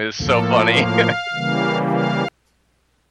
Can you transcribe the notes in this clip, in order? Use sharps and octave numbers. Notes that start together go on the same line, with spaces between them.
A2 F3 A#3 A4
F5
C#3 E3 G3 A#3
F5